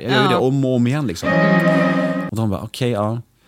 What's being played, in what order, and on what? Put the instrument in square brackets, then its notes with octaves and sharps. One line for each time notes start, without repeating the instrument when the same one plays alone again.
[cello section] E3 F#3 C4 C#4 D#5